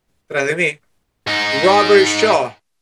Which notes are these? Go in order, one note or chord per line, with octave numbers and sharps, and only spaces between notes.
G#2 D#4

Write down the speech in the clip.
tras de mí, Robert Shaw,